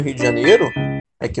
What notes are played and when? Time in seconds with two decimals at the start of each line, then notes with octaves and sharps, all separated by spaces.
0.19 D4 B6 E7
0.44 A6 B6 D7 D#7 G7
0.76 C#2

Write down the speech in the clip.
Rio de Janeiro, aqui